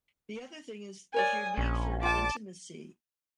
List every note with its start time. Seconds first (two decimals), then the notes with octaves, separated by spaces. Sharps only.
1.14 A#4 C#5 D5 G#5 D#6
1.58 A#1 C#4
2.03 F4 G5 A5 D6